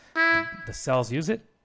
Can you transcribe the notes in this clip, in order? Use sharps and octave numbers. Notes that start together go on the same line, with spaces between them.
E4